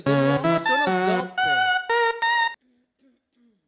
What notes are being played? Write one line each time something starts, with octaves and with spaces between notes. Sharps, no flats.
C#3
E3
A5
F#3
F#5
A#4
A#5